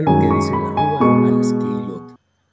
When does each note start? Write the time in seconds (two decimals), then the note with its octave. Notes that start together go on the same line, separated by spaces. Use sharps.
0.06 F#2 D#3 G#3 G#5
0.31 C#6
0.53 B5
0.77 G#5
1.00 B2 G#3 B3 C#6